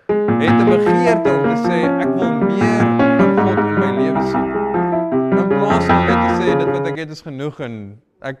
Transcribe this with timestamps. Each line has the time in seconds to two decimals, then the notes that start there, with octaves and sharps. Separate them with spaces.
0.09 G#3
0.28 A#2
0.48 A#2
0.67 G#3
0.86 F3
1.06 E4
1.25 C#3
1.44 A#3
1.64 F3
1.83 C#4
2.03 C3
2.22 A#3
2.41 G3
2.61 A#2
2.80 A#2
2.99 C#4
3.19 G3
3.38 G#2
3.57 G#2
3.77 G3
3.97 C3
4.15 C2
4.34 C2
4.54 G#3
4.74 F3
4.92 E4
5.12 C3
5.32 G3
5.50 C#3
5.70 F2
5.89 F2
6.08 A#3
6.28 F3
6.47 C#3
6.67 C#3